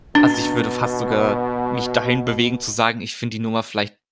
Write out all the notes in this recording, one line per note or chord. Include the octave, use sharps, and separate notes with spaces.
B2 D4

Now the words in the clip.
Also ich würde fast sogar mich dahin bewegen zu sagen, ich finde die Nummer vielleicht